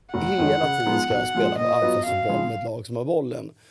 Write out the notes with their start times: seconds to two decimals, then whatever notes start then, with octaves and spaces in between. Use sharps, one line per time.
0.14 F1 F#5
0.38 F2 D#3 G#3 C#4
0.62 C#3
0.86 F3 G#3 B3 D#4
1.10 B1
1.34 A#2 F3 G#3
1.58 A#2 D#5
1.82 F#3 B3 F4 B4
2.06 F#2 F5
2.29 C#3 F3 G#3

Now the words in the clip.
hela tiden ska spela anfallsfotboll med ett lag som har bollen.